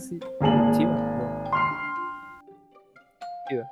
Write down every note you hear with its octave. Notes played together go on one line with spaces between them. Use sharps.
G#1 A#3 G#4 A5 F#7
C6 F6 C7